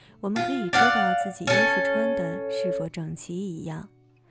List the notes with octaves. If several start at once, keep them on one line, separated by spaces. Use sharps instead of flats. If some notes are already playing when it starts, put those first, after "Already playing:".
F4
D5 F5 F#5
C#4 A4